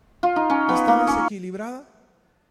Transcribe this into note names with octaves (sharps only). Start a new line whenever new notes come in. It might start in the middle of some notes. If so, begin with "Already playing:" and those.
F4
D#4
C#4
B3
A#3
C#4